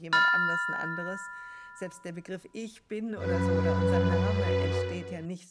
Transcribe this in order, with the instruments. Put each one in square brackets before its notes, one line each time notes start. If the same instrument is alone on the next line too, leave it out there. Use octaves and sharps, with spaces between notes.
[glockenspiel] B5 F6 A6
[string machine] F#2 B4